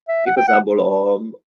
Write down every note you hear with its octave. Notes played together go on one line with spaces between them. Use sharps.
E5
F#5
G5
F#5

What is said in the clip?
igazából a,